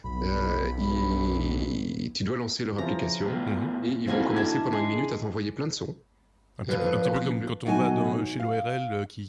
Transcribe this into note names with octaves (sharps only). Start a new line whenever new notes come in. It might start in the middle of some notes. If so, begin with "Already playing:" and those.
B1 B5
C#3 E3 F3 A#5
A2 B3 F4
E3 A#3 C4 D#4 E4 F#4 A4 G#5
D4 E5 G#6
G#3 G#4
F3 B4 F5
D2 B2 F#3 D#4 F#4 G#5
F5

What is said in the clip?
euh, ils, tu dois lancer leur application Mhm. et ils vont commencer pendant une minute à t'envoyer plein de sons. Un petit, peu, Euh, un petit peu comme quand on va dans, chez l'ORL qui,